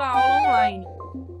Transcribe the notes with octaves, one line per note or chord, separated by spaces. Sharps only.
G5
G#5
F#5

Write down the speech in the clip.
a aula online.